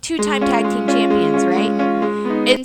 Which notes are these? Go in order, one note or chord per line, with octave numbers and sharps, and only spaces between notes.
G#3
C#4 F4
G#3
C#4 F4
G#3
C#4 F4
G#3
C#4 F4
G#3
B3
D#4